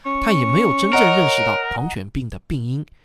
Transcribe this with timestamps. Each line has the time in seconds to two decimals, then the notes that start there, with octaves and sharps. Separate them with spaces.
0.06 C#4 C#6
0.93 A#4 C#5 D#5 F#5 A#5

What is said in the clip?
他也没有真正认识到狂犬病的病因。